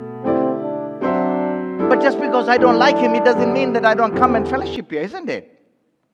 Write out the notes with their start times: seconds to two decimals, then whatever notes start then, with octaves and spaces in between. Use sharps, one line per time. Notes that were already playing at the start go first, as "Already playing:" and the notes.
Already playing: B2 A3
0.23 D3 A3 C4 E4 G4 D5
0.62 D4
1.01 F#3 C4 D4 F#4 C5 E5
1.79 G3 B3 D4 E4 A4 E5
2.18 D4
2.56 F#2 E3 A3 D4 E4
3.35 F#2 D3 G3 B3
4.12 E2 D3 G3 B3 C4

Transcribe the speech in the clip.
But just because I don't like him, it doesn't mean that I don't come and fellowship here, isn't it?